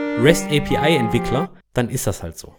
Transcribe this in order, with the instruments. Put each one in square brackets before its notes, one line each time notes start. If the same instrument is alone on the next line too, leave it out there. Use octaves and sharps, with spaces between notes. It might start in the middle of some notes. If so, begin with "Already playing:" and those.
Already playing: [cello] D4 [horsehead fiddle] A#4
[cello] G3
[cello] F3 [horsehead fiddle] G#4
[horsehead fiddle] G4